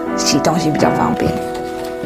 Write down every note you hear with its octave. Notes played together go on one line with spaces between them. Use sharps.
G3 B3 D4
C3 D#3 F#3 B3